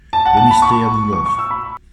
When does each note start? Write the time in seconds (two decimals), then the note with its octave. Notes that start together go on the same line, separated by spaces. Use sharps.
0.13 A5
0.26 F#5
0.37 A5
0.51 B5
0.62 C#6
1.13 C#6
1.26 C#6
1.39 E6
1.51 B5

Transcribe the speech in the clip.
Le mystère nous l'offre.